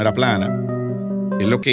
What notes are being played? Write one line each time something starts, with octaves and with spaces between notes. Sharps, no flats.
G3 E5
G3 F5
D#5
B2 E5
B2 D#5
G3
G3
G3 C5
C#5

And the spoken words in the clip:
era plana. Él lo que